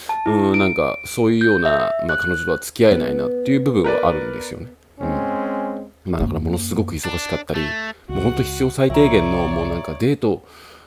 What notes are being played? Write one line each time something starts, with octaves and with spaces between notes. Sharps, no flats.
A5
E4
D7
G6
E5
F#6
B3
A#4 B4 D5
G#3 C4 C#4
F#2 A#3
D4
A3
C#2 F#4 F#5
C2 F3 C#5 D5 E5 A#5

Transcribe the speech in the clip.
うん、なんかそういうような、まあ、彼女とは付き合えないなっていう部分はあるんですよね。うんまあ、だからものすごく忙しかったり、もう本当必要最低限のもうなんかデート